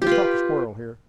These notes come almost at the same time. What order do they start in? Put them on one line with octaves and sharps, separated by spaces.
G4 F4 B4